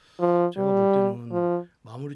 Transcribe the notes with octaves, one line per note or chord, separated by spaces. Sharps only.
F3
G3
F3